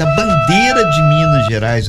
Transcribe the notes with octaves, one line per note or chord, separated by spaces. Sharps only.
E5
E5
G5
E5